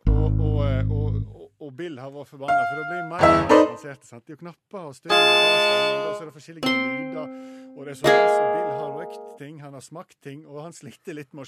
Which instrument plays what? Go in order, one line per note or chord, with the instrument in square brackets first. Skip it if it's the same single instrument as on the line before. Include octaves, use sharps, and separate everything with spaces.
[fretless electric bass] G#1
[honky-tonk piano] F5
G1 E2 E5
D#4 A4 B4 C5 D5 D#5
[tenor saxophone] G#3 [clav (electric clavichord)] F4 G#4 [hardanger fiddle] A5
[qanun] C4 C6
G#3 A#3 G#4